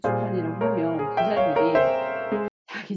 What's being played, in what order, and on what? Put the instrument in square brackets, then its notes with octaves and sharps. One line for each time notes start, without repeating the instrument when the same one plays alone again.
[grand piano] A#2 G3 G#4 C5
A#4 C#5
G#4
E5 G5
C#5 F5
A#4 C#5
C5 E5
G#3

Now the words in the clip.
출판이라고 하면 부자들이 자기